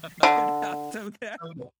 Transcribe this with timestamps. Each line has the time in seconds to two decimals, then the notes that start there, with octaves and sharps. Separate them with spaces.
0.23 D3